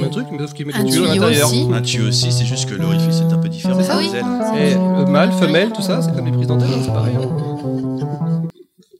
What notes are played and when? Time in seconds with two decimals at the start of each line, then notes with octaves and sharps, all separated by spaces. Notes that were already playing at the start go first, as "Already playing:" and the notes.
Already playing: D3
0.78 C3
1.08 A2
1.29 A2
1.36 B2
1.94 B2
2.22 B2
2.50 C3
2.79 E3
3.64 F#3
3.93 G3
4.22 B3
4.40 A3
4.59 F#3
5.71 A3
5.78 G3
5.85 F#3
5.93 E3
6.12 C3
6.20 B2
6.49 B2
6.68 C3
6.88 A2
7.06 B2
7.15 C3
7.26 B2
7.30 E3
7.35 D3
7.64 C3
7.83 C3
8.01 D3
8.21 E3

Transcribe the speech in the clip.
le même truc, mais sauf qu'ils mettent Un des tuyaux à tuyau l'intérieur. Un tuyau aussi, c'est juste que l'orifice est un peu différent. C'est ça, les oui. ailes. Et euh, mâle, femelle, tout ça, c'est comme les prises d'antenne, hein, c'est pareil. hein.